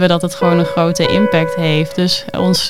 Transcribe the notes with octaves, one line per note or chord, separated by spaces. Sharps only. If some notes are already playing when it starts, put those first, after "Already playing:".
Already playing: C#5
B4
C#5
B4
C#5
B4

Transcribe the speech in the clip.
we dat het gewoon een grote impact heeft. Dus ons